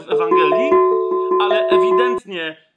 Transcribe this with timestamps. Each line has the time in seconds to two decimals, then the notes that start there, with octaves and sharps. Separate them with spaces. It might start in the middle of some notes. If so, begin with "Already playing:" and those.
0.12 A4
0.31 F#4
0.52 E5
0.72 F#4
0.91 A4
1.11 F#4
1.31 F#4
1.51 E5
1.72 F#4
1.91 F#4